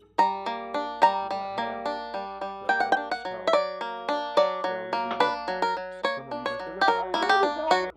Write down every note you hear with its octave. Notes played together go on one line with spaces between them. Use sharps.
G3 A#5
A#3
D4
G3 A#5
G3
A#3
D4
G3
G3
A#3 G5
F#5
G5
D4
F#5
F#3
E5
F#3 D5
A#3
D4
F#3 D5
F#3
A#3
D4 B4
F#3
A#4
F#3
A#3 C#5
D4
C#5
F#3
G4
F#3 A#4
A#3 E4
F#4
G4
D4
F#3 F#4